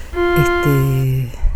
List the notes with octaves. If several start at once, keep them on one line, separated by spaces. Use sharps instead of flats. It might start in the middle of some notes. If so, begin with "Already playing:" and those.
F4